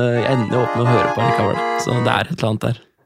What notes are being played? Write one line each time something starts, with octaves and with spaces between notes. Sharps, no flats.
D4 G#4 F#5
G#5
A#5
B5
D4 F4 G#4 G#5
D#5
D4 F4 G#4 D#5
D5
G#5
A#3 F4 G#4 A#5
B5
A#5
A#3 F4 G#4 B5
B3 D#4 F#4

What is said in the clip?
eh, jeg ender jo opp med å høre på likevel. Så det er et eller annet der.